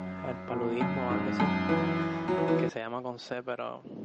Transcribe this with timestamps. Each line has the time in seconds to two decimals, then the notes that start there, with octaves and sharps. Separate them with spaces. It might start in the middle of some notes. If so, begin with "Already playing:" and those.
Already playing: F#2
0.51 B2
0.81 F#2
1.10 G#2
1.40 F#2
1.69 E3
2.28 F#3
2.38 E3
2.48 E3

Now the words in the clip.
el paludismo o algo así, que se llama con C, pero